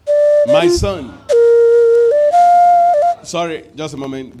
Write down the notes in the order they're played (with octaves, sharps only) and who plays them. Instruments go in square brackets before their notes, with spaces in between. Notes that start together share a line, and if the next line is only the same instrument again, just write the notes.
[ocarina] D5
D5
F4
D5
A#4
D5
F5
D5
F5